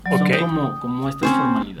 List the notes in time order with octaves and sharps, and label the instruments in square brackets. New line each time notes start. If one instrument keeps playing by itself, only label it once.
[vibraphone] F#3 D5
[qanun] G5 [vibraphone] D#6
[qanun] C4 C#4 C5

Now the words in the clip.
Ok. Son como, como estas formalidades.